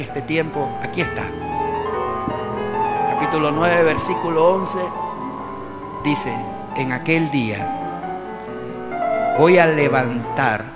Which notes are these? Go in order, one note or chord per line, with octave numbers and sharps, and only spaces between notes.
A#2 F#5
G3
A#2 G5
A#2
A3
D3
A3 G#5
A5
A3 A5
A#5
A2 C6
A2
G#3 A#5
A2
A3 A5
G#5
E2 G5
G#5
E2 C#6
C#3 C#6
F#3 C6
C6
C3 C#6
B5
A3 A5
A#5
F#3 B5
C6
G#3 C#6
G#5
F3 C#6
C6
G#3 A5
B5
C3
C6
G2
G3
D#3 C6
B5
G3 A5
G#5
C3 G5
G#3
E3 A5
E3
F2 G#5
D3
F2 G5
F3
F#3 F#5
A3
B2
F#3
D3 F5
E5
A3 F5
F5
A3 B4
F3
A#2 A#4
A#2
A#2 A4